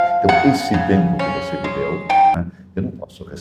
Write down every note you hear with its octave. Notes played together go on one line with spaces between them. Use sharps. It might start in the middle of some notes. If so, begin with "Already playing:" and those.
Already playing: F3 F5
C#3 F#5
C#3
C#4
G#3
D#3 G5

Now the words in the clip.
Então, esse tempo que você me deu, né, eu não posso